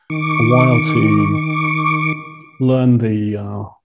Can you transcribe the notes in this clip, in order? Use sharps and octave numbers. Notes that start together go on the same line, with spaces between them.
D#3 C#6 D6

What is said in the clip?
a while to learn the uh,